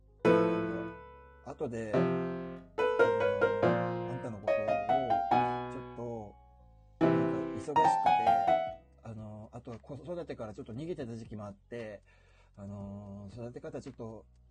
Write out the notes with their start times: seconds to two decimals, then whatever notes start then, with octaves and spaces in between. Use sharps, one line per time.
0.25 A2 F3 A4 B4
1.94 C3 F3
2.78 A4 B4
2.99 A#4 C5
3.20 B4 C#5
3.41 A#4 C5
3.63 A#2 F3 C5 D5
4.47 C#5 D#5
4.68 D#5 F5
4.89 E5 F#5
5.10 F5 G5
5.31 B2 F#5 G#5
7.01 C3 E3
7.76 A#5
7.84 G5 A5
8.06 F#5 G#5
8.27 F5 G5
8.47 E5 F#5